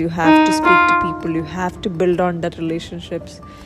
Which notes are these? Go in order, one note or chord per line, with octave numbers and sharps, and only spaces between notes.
D#4
F4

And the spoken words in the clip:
You have to speak to people. You have to build on that relationships.